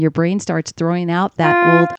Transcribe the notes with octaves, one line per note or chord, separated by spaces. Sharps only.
F4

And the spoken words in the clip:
your brain starts throwing out that old